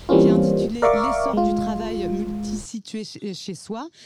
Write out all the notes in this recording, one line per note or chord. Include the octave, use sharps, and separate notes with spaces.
E3 G3 A#3 C4 C#4 F4
A#4 D5 E5 F5 C#6 D6
G#3 F4